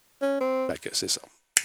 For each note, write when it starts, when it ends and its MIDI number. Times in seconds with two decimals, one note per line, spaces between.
0.22 0.36 61
0.40 0.67 60